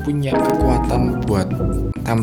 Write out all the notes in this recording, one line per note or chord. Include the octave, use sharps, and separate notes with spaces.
C#3 E3 B3 D#4 G#4
C#2 B2 F#3
G#1 F#2 E3